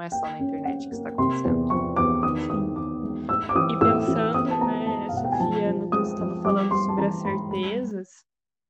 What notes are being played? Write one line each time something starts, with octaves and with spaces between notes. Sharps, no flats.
A#3 G5
C#4
C#4 F#5
A#3
C3 C6
E2
F3 C#6
E2 D6
D#3 D#6
D#3 D#6
D#3 D6
G#3
A2 E6
D6
E3 D#6
A2 E6
E3
B3 D#6
A5
B3 A#5
G#3 A5
F5
B2 F#5
G5
G#5
F3 A5
F3
G#3 D#6
F3
G3 D6
G3 C6
A5
E3 A#5
G#2 B5
G3 B5